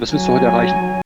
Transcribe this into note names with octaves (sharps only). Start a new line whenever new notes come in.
F#3 G#5